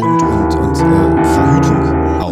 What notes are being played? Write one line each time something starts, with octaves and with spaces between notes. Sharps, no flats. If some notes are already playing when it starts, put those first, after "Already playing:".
E3 B5
D#2
D#2
C#3
E3 A5
D#2
D#2
C#3
E3
D#2
D#2